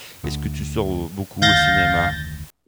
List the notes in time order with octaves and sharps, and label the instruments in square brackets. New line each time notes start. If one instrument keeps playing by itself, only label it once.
[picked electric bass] D2
[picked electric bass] F1 D2 D#3 [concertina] F5 [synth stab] G6 A6 A#6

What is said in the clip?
Est-ce que tu sors au- beaucoup au cinéma?